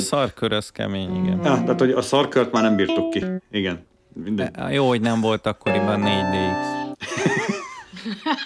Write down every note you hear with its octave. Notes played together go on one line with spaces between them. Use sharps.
F#3
F3
E5
E4
F#3
F#3 A#3 F#4 C#5 G#5
C3 D4 A5